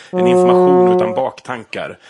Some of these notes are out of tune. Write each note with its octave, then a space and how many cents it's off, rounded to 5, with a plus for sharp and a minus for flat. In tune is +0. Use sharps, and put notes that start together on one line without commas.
F#3 -35